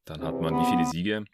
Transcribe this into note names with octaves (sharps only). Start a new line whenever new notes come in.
E2 C3 C4
B3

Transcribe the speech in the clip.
dann hat man wie viele Siege?